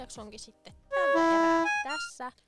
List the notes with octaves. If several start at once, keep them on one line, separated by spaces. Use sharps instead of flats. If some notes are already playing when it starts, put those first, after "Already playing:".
C#5
E4
G#5
F6